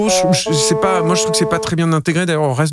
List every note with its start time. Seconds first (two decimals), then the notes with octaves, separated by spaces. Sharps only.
0.07 F#3
0.46 A3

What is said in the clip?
je sais pas, moi je trouve que c'est pas très bien intégré d'ailleurs au reste